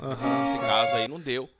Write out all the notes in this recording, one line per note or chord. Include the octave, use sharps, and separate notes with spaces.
A#3 C#4
C#5 F5